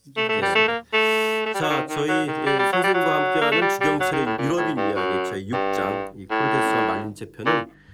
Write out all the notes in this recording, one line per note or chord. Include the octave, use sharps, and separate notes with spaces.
A3
A3
G3
A3
A#3
A3
A3
G3
F#3
D#3
D#3
F#3
D#3
G3
G3
F#3
G3
F#3
A#3
A3
G3
G3
F#3
D#3
A2
A#2
A2
G2
F#2
G2
A2
A#2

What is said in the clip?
예, 그렇습니다. 예. 자, 저희 예, 선생님과 함께하는 주경철의 유럽인 이야기 저희 6장 이 코르테스와 말린체 편은